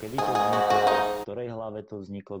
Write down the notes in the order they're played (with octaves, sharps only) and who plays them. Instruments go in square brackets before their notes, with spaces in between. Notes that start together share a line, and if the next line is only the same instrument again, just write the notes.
[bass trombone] G#2 [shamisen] G#4
[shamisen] G#4
F#4
F#4
D#4